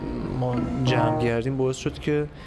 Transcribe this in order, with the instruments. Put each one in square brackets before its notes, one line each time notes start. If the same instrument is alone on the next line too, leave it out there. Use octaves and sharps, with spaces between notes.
[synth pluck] B3 E4
[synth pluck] C3 [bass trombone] D#3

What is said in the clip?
ما جمع کردیم باعث شد که